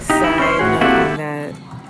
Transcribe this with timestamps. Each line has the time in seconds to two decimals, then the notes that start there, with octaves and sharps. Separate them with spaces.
0.10 D#4 G4
0.24 E4
0.39 C#4 C5
0.59 A2 F#4 G#4
0.81 A#3 C4 E4 F#4 G4 A4